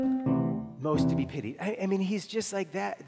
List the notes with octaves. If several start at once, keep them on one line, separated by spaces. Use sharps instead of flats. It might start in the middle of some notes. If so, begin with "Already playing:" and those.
Already playing: C4
D2 C3 E3
E2 C3 E3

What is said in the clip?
Most to be pitied. I, I mean, he's just like that.